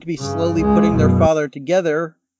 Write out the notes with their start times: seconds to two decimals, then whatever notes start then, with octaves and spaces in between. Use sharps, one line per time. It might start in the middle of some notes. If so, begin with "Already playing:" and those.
0.19 G2 C#3
0.57 C#2 G#3
0.93 F#1 B2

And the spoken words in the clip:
to be slowly putting their father together